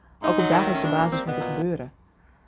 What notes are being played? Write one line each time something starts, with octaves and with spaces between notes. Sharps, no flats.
G#2 D#4
F#3
D#3
A3
C#4
B2 D4
A#3
G3 C4
B2 B3
A#2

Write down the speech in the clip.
ook op dagelijkse basis moeten gebeuren.